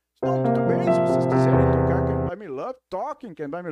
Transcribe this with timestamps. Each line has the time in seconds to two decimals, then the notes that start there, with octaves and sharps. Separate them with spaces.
0.22 C3 C5
0.44 A#3
0.55 F5
0.66 F3
0.87 F3 E5
1.09 C3
1.32 C3
1.53 E2